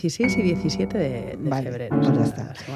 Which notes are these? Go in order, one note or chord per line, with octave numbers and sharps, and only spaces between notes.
B1 G2 C#7
A#2 D3 D#3 A3 C#4